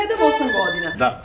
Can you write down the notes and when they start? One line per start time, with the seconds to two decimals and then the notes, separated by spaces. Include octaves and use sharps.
0.17 A4
0.50 A6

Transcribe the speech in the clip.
7-8 godina. Da.